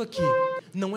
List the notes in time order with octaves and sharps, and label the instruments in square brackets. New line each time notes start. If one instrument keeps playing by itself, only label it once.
[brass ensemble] C5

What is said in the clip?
aqui não